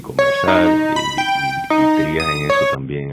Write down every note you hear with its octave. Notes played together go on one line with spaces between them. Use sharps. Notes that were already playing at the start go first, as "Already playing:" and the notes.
C#5
D#4
B5
G5
D#4
D#6
C#5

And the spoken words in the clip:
conversar y, y, trías en eso también